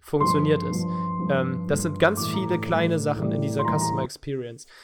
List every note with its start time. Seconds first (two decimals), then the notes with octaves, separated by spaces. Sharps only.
0.21 G2 F3 C6
0.70 G2 F3
1.19 G2 F3
1.68 G2 F3
2.17 A2 E3 G3 D6
2.34 A#5
2.50 A#5
2.66 A2 E3 G3
3.15 A2 E3 G3
3.59 C6
3.65 A2 E3 G3 A#5
3.81 A#5